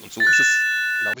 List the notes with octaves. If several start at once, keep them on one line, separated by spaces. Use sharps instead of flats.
A6
F#6
E7